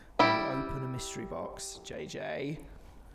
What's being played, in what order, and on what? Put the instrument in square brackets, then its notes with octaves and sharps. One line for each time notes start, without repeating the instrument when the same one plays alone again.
[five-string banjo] G3 E4 G4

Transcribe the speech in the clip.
When you open a mystery box, JJ,